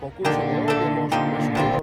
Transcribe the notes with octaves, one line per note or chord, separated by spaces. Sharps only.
A#2 D3 D#3 A#3 D4 G4
A3 D4 A4
A#2 D3 F3 C4 D#4 G4
C3 G3 C4 F4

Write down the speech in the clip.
concurso de hoy hemos resumido